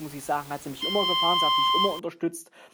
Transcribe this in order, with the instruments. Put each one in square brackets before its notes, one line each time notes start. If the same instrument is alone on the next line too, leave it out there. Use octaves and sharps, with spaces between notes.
[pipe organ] C6